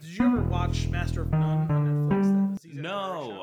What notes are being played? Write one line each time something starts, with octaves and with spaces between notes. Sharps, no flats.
B3
E1
D#3
D3
G3